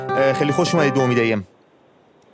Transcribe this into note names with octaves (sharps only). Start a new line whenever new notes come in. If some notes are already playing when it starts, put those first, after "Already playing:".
Already playing: C3 G3
G4
A4
G3
D5
D5
G3 C5
D5